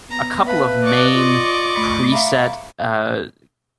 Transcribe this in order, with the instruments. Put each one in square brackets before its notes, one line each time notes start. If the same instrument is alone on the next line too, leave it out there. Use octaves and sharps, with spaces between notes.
[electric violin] B3 [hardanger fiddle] A#5
[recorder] B4 [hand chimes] E5 F5 A5 [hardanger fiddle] B5
[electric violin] D5 D#5 [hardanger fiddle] C#6 D6
[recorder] F4 [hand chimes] D7
[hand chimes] A3 B5 B6
[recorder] E5 [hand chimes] F5 A#5 B5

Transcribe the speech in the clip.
a couple of main preset uh,